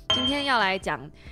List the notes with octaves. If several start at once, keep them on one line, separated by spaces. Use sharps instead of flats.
G7